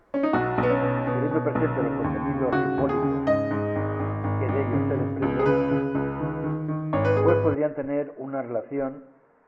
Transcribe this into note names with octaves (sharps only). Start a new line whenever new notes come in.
C#4
D#4
B1 F#4
B1
B3
C#4
B2
B2
B2
B1
C#3
D#2
C#3
C#3 F#4
D#2
G#4
C#3
G#2 D#5
G#2
G#1
G#1
G#1
G#1
C#3
C#3
C#2
G#4
C#3 B4
C#3
C#2
D#3
D#3
D#3
G#1 C#5
B4
G#1 G#4
B4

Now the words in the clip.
teniendo presente los contenidos simbólicos que de ellos se desprenden, pues podrían tener una relación